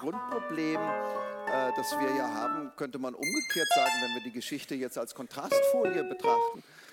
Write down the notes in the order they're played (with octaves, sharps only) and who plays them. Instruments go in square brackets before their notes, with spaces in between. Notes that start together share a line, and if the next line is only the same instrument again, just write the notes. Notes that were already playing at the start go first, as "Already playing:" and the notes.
[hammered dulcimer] B3
D5
G#3
C5
C#6
A5
D4
E5
[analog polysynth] C7
G#6
F5
A5
[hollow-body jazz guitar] C#5
F#4
A#4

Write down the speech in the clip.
Grundproblem äh, das wir ja haben, könnte man umgekehrt sagen, wenn wir die Geschichte jetzt als Kontrastfolie betrachten.